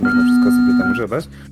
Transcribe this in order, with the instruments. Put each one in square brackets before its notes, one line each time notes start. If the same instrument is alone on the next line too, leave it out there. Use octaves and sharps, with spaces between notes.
[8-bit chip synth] B3 F6